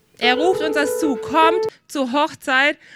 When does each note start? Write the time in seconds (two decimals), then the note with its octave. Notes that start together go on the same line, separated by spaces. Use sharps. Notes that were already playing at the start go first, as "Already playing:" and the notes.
0.23 A4
0.32 B4
0.43 A4
0.53 G#4
0.62 A4
0.83 B4
1.03 A4
1.42 A4